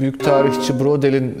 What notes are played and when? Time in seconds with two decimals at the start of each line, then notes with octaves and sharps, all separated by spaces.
0.20 C#3 D#4 G4
0.38 B3
0.59 C5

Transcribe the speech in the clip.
büyük tarihçi Brodel'in